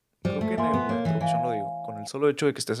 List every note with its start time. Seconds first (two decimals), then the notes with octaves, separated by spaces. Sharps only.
0.25 G3 C5
0.41 A3
0.57 A#3 E5 G#5 C6
0.73 B3
0.89 A#3 C#5
1.05 E3
1.21 E3 F5 G#5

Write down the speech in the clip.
creo que en el- la introducción lo digo, con el solo hecho de que estés